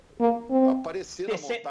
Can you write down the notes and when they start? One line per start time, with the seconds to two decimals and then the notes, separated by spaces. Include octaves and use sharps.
0.20 A#3
0.50 C4